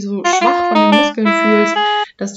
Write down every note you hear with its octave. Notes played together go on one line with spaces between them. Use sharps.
F4
F#4
F4
D#4
D4
E4
G#4